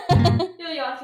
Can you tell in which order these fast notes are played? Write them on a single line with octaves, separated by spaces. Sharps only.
C#3 G2 A#3 A#2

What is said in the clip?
Joo, joo,